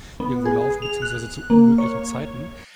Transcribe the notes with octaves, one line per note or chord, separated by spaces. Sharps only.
B3
G#4
F7
F#6
A#3
C#5